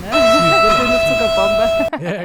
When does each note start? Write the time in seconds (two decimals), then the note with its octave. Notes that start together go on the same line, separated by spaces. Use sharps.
0.12 E5
0.69 E5